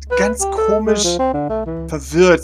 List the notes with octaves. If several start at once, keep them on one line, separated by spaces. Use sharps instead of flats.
B4
G4
A4
G#3
F3
C4
D3
A3
E3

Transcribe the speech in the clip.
ganz komisch verwirrt.